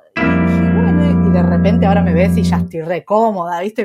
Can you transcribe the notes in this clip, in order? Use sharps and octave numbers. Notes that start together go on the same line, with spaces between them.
F2 G3 A#3 E4